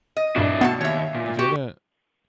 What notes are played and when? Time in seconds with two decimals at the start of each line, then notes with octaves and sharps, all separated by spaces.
0.17 D#5
0.36 G2 A#2 D4 E4 F#4
0.61 B2 A3 B3 F#4 A5
0.81 D#2 C#5 E5
1.14 A#2
1.39 F#4 G4